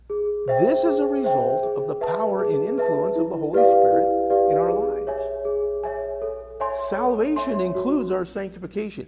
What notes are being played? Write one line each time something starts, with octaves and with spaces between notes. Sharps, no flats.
G#4
C5 E5 G5
G#4
C5 E5 G5
G#4
B4 E5 A5
G#4
B4 E5 A5
E4
G4 B4 D5 F5
E4
G4 B4 D5 F5
G#4
C#5 E5 G#5
G#4
C#5 E5 G#5
A4
C#5 E5 G#5 C6
A4
C#5 E5 G#5 C6
F#4